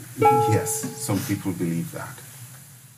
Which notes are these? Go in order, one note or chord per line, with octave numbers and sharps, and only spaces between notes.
A4 G#5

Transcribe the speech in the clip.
yes, some people believe that.